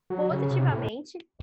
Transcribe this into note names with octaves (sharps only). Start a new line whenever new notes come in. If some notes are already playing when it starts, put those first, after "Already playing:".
F#3
C#3
C3
A2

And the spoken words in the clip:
positivamente